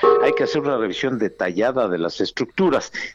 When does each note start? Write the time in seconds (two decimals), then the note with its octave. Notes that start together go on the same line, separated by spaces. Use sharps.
0.03 G4 G#4 A#4 C#5 F#5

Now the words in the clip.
hay que hacer una revisión detallada de las estructuras.